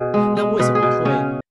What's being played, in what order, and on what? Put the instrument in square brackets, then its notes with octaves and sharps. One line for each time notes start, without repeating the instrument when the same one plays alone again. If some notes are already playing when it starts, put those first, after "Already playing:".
Already playing: [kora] B2 G#4
G#3
G#3
B2 B4
G#4
B2
C#3 C#4